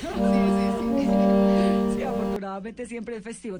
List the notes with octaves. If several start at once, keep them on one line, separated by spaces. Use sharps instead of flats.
G3 A#3
A#3
C#4
G3 A#3
G3 A#3